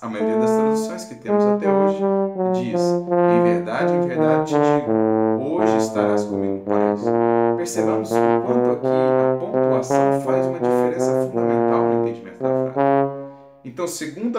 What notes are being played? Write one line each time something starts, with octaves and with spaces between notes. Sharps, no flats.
A3
G#3
G3
G3
F#3
F3
F3
F3
D#3
D3
A2
A2
G#2
G2
G#2
A#2
A2
A#2
B2
C3
C3
C#3
C3
B2
C3
A#2
C3
C#3